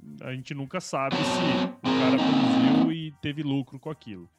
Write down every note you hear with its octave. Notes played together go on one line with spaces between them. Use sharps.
F#3 B3 C4 C#5 A5
C4 G#4 A#4
A#3 C4 C#4 D#4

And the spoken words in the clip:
a gente nunca sabe se o cara produziu e teve lucro com aquilo.